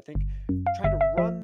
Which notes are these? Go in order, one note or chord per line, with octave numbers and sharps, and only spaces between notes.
G1
F#2
F5
G1 E5
E5
F3 E5